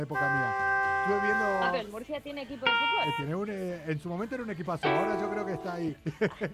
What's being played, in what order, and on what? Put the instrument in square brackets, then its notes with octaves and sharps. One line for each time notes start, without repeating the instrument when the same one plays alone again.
[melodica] G4 C5
[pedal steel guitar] A#4
[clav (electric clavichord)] E4 F#4 G4 A4 F#5 G5